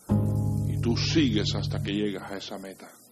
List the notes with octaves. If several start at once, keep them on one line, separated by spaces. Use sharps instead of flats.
G#1 D2 G#2 G#3